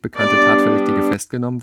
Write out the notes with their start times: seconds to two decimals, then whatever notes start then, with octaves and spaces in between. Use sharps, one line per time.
0.15 G3 B3 D4 D5